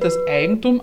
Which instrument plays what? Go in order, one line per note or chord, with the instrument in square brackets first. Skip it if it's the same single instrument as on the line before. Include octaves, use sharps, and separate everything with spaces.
[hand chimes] B4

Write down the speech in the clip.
das Eigentum